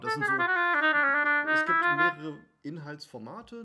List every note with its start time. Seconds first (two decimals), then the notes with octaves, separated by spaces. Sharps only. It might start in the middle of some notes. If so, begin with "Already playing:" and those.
0.06 A4
0.21 G#4
0.28 G4
0.39 F4
0.48 F#4
0.56 F4
0.74 D4
0.82 D#4
0.93 D4
1.04 C#4
1.14 D4
1.25 D4
1.47 D#4
1.68 E4
1.82 F4
1.97 F4